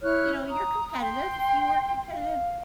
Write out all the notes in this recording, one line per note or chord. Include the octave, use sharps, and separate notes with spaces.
E4 C#5 F6 F#6
A#5 D#6
G5 C6
F5